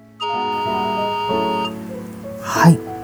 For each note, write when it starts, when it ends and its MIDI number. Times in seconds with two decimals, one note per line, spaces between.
0.21 1.64 68
0.21 1.64 82